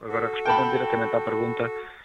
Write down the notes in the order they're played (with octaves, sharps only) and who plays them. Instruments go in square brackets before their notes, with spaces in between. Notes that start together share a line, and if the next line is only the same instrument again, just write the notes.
[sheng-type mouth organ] F#4 A4
[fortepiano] G5 A5 B5